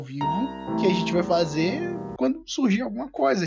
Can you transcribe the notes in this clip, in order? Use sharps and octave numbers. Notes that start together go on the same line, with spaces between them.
C2 A#5
C3 E3 A3
E2
B2 G3 A#3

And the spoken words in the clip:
vivo, que a gente vai fazer quando surgir alguma coisa.